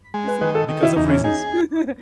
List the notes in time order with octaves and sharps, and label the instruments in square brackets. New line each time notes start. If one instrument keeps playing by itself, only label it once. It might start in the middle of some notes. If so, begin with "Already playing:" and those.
[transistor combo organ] G#3
[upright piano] B4
[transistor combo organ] D#3 [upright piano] B4
[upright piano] A4
[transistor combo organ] D#3
[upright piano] E4
[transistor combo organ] E2 [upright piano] D#4
[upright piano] C#4
[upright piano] D#4 [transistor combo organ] G#4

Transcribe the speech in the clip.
precisa. Because of reasons.